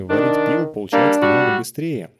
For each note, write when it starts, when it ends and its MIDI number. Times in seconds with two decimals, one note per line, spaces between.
0.10 0.69 51
0.10 0.60 62
0.93 1.14 55
0.93 1.14 58
0.93 1.44 62
1.22 1.58 55
1.22 1.58 66